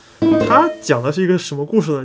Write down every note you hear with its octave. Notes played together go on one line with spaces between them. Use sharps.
E4
D#4
C5
D#5